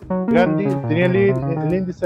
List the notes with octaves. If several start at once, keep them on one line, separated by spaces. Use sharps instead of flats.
F#3
A#3
D#3
C#3
A#2
C3
A#2
C3
C#3
D#3